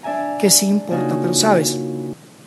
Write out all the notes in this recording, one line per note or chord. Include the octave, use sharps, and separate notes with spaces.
D4 D5 E5 G#5 A#5
C#3 A#3 D4 D#4 F4 F#4